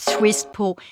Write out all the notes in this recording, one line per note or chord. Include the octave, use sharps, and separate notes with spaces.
C#3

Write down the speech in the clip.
twist på.